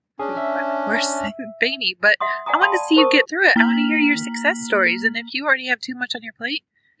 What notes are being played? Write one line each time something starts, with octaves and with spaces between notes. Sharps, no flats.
C#4 D4 G#4
E5
E5 F#5 C6 D#6
D5 F#5 G#5 A#5 D#6
F5 G5 A5 B5 C6 D#6
D5 A5
A#4 C5 A5 C#6 D#6 E6
A#3 A#5 F6 B6 F#7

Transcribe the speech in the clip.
for you to buy my course and pay me, but I want to see you get through it. I want to hear your mm-hmm. success stories. And if you already have too much on your plate,